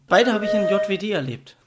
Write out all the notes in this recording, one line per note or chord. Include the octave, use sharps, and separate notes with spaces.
E5
B4
G#4
D#5